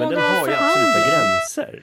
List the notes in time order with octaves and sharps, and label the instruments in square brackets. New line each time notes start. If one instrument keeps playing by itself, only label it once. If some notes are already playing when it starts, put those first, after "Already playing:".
[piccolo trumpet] B4
E5